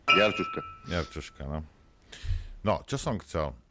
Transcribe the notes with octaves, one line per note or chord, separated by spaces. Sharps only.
E6 D7 D#7 F7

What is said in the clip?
Jarčuška. Jarčoška, no. No, čo som chcel?